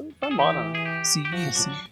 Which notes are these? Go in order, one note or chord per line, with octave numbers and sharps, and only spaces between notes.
A4
G#4
E3 G4
G#4
G4
G4
F3 F#4
F#3 D4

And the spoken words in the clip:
vai embora, né? Sim, sim.